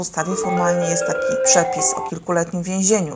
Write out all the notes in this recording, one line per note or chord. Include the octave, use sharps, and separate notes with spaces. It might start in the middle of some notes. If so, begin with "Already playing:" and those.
D6
A4
G5
C5
D5
B4
C5
C5
G5
F#5
G4
A5